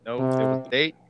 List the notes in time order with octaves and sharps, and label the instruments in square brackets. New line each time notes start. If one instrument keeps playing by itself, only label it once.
[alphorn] C3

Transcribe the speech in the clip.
Nope. It was a date.